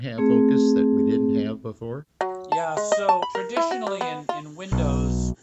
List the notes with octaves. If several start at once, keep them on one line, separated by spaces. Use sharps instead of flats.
A3 C4 G#4
F#3
A5
G#3
D#5
A5
B5
A#4
E4
F#4
G3
B3
F4
B1